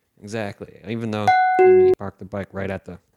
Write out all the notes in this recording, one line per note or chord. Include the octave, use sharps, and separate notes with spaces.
F#5
F#4